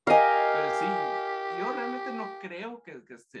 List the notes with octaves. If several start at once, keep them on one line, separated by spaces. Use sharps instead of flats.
G4 A#4 D#5 F5 G#5